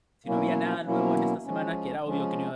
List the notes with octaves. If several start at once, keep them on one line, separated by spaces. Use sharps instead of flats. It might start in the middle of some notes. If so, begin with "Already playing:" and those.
B2 F#3 A#3 C#4 E4
B2 F#3 A#3 C#4 E4
F3 G#3 C#4
F3 G#3 C#4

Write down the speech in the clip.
si no había nada nuevo en esta semana, que era obvio que no iba a